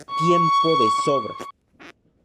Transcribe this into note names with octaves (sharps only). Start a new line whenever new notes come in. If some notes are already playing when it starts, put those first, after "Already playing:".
C#6